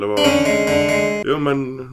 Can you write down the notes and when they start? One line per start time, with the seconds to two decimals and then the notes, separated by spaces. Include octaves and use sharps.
0.17 D4
0.24 D3 C#4
0.45 G#3
0.67 D3
0.89 G#3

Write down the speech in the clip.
det var... Jo men